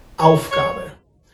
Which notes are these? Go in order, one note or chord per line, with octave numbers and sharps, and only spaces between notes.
C#5
C#5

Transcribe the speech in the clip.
Aufgabe.